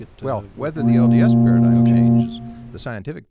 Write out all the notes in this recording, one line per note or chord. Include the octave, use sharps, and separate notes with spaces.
B2 A#3